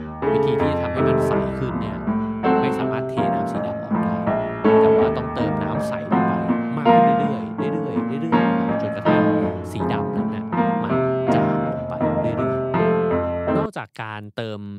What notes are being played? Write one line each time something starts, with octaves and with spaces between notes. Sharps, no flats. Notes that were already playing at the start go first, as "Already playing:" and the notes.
Already playing: D#2
C#3 A3
F2
C3 D#3 A3
C2
A#2 F3
A2
F#3 C4 F#4 A4
C3
F3 A#3 C#4 F4
A1
A2 F3
A#1
A2 A3 C#4 A4
D#2
D#3 A#3
A1
A2 F3 C4 F#4
A#2
F3 A#3 F4 A#4
A2
F3 A3 C#4
A#2
F3 A#3 C#4
A1
A2 F3 A3 D#4
F#2
C#3 F3 C4
A2
F3 A#3
C3
D#3 A#3 C#4 F4
F1
F2 D#3 A#3
C3
F3 A3
F2
D#3 A3 C4 D#4